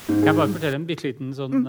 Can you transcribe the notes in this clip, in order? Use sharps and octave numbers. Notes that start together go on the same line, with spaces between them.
G#2
G#4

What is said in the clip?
Kan jeg bare fortelle en bitte liten sånn, mm.